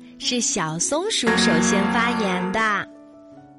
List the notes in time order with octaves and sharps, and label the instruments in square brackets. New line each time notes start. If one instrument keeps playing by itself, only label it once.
[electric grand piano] F2 F#3 A#3 G#6 A#6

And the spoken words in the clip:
是小松鼠首先发言的。